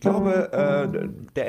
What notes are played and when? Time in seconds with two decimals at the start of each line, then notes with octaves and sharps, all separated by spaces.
0.06 G3 A3 F#4
0.58 D#3 G3